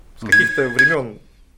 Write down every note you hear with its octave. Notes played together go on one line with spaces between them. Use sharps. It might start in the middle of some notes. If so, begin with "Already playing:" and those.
G#6
G#6